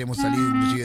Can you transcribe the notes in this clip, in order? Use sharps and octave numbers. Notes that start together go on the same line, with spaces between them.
C#4
C4
C4